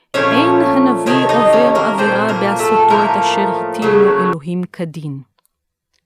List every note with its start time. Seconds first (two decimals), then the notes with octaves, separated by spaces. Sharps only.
0.14 A#2 F3 A3 C#4 C#5
1.06 C3 D#3 A3 C#5
1.29 D#4 D#5
1.53 C#4 C#5
1.75 A#3 A#4
1.98 A#2 F#3 A3 C4 C5
2.29 A#3 A#4
2.59 A3 A4
2.90 A2 F3 A3 A#3 A#4
3.82 C#3 F#3 A3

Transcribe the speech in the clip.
אין הנביא עובר עבירה בעשותו את אשר התיר לו אלוהים כדין.